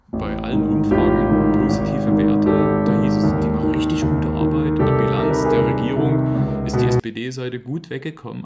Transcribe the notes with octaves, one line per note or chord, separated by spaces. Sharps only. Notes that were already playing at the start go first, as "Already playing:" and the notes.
A1
G#2 D#3
A1 F4 G4
G#2 D#3
G#1
G#2 D#3
G#1 G4 A4
G#2 D#3
D#2
D#3
D#2
D#3
C2 G4 A4
C3 D#3 A#4
B4
G#4 A#4
C2
C3 D#3
C#2
B2